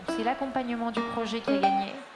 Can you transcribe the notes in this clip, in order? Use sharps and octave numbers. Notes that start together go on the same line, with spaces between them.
E4
A#3
C#4
G5